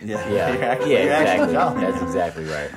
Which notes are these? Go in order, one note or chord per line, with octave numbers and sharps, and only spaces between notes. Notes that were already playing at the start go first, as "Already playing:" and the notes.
C5
B4
G4
C5
B4
D4
C4
B3
C4